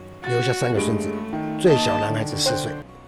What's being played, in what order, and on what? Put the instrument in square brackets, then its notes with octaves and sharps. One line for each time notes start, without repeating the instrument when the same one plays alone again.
[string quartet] F#4 [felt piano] A6
[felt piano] G2 G#3 D7 [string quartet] A3
[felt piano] D#3
[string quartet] A#3 D#5 A5
D3
[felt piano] C5 G5 F#6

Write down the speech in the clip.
留下三个孙子，最小男孩子四岁，